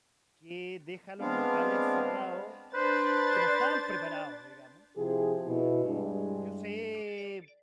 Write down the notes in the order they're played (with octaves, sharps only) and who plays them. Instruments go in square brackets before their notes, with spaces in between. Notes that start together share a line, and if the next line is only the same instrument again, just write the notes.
[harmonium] G#3 B3 C4 D4 F5
[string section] D4 A6 [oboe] B4 [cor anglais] C5
[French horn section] C3 F3 E4 G4 G#4
B2 E4
G2 G#3